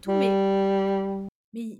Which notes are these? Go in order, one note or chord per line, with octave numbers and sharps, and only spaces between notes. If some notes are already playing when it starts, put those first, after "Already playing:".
G3